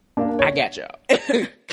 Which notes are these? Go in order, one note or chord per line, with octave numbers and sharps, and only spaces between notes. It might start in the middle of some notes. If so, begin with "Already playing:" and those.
A#3 D4
C#5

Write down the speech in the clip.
I got y'all.